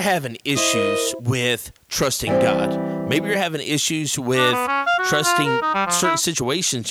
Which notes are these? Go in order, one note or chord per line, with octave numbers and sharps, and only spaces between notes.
E4 C5 D#5
A#4
E3 G3 C4
D4
B3
C#4
F5
F#4
F4
A#4
D#4
G3
F3
E4